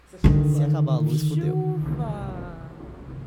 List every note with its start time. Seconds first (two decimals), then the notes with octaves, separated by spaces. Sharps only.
0.24 D3 D#3